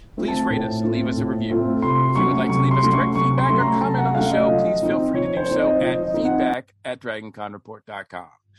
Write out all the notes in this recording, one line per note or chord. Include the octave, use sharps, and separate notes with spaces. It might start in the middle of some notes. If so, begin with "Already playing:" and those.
A3 C4 F4
A5
A2
A3 C4 F4
A2
A3 C4 F4
C3 C6
F#3 A3 C#4 C#6
C3 C#6
C6
F#3 A3 C#4
C#6
C3 C#6
C6
F#3 A3 C#4
A#5
C3 A5
F#5
F#3 A3 C#4 F5
D#5
F3
C4 D#4
F3 C#5
C5
C4 D#4
D#5
F3 D#5
D#5
C4 D#4
F#5